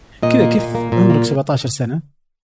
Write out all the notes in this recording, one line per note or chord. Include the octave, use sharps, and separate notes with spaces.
A#2 D#5
A#3
A#2
A#3
A#2
A#3